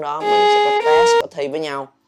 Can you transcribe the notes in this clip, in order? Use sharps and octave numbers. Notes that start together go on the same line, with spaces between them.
G#4
A#4